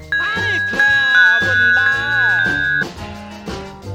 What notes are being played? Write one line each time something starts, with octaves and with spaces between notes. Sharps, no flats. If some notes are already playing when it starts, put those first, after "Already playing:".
G#6
G#6
F#6
G#6
G6